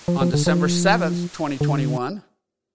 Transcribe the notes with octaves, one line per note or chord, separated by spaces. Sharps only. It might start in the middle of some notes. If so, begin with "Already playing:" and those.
F3
F3
D3
F3
D3